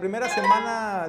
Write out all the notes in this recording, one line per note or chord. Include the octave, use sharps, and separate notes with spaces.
F4
G#5
C5
B5
G#4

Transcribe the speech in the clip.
primera semana